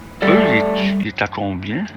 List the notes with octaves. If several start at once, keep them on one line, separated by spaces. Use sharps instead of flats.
G3 A3 A4 D5